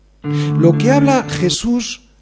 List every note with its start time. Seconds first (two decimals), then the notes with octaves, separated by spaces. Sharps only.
0.24 D3
0.49 D2
0.73 D3
0.98 D4
1.22 D3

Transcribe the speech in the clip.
Lo que habla Jesús